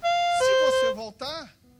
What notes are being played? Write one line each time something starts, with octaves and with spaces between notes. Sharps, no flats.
F5
C5
C5